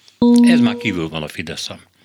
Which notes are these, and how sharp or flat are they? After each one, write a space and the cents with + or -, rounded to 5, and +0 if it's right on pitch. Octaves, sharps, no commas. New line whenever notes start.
A#3 +45